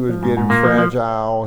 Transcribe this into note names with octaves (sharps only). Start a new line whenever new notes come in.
F3
G#2
G#2
A#2 A#3
F3
F3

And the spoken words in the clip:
was getting fragile,